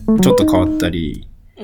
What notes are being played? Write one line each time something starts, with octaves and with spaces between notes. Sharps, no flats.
A3
F#3
B4
D#4